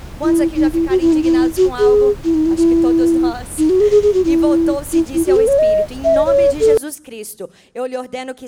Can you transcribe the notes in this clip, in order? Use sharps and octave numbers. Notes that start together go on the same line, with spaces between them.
E4
D#4
E4
F#4
E4
D#4
E4
F#4
G#4
E4
D#4
E4
E4
D#4
F#4
G#4
G#4
G#4
F#4
E4
E4
E4
F#4
A4
C#5
D#5
E5
D#5
C#5
A4